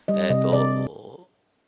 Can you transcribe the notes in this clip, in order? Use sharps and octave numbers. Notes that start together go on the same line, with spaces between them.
G3 D#5
C3 D#5
C3 D5